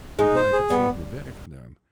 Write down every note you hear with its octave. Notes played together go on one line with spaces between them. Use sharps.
G#3 D#4
C5
G#4
G3 B3